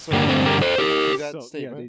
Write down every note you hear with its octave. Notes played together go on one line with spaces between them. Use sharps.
G2 D3 G3 A#3
A3 C4
G4 A#4
A4 C5
G4 A#4